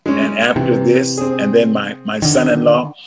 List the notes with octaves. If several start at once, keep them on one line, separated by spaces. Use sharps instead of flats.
G#3 C#4
C3 E3
C4 G#4
D3 D#3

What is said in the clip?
and after this, and then my, my son in law,